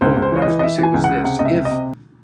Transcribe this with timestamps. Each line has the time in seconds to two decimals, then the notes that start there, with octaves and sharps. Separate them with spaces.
0.01 C#2 C5
0.17 C#2
0.22 C5
0.32 E3 C#5
0.42 D#5
0.48 E3
0.59 D#5
0.63 E3 E5
0.78 E3
0.83 G#5
0.94 C#2
1.04 F#5
1.09 C#3
1.24 C3 F#5
1.39 C#2 D#5
1.45 E5
1.55 C3
1.65 D#5
1.71 C3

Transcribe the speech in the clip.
Oh, what I was going to say was this: if